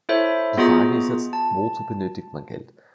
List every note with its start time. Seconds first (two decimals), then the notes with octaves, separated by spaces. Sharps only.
0.09 E4 A4 C5 C#5 E5
0.57 B3 F4 F#4 G#4 D#5 A#5
1.33 A5